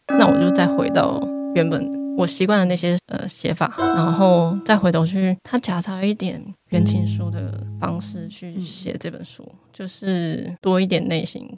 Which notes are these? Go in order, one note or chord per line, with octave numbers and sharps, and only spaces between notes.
C#4 D5
E4 C5 E5 F#5
G#2 E3 G#3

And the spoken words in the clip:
那我就再回到原本我习惯的那些呃写法，然后再回头去，他夹杂一点原情书的方式去写这本书，嗯、就是多一点内心。